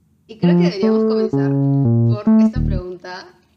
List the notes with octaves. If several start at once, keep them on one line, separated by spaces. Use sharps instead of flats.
F3
A3
C#3
A#2
A3
D#1